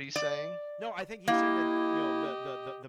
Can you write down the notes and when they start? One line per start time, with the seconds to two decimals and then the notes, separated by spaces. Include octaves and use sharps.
0.16 D5
1.28 A#3 E4 G4 D#5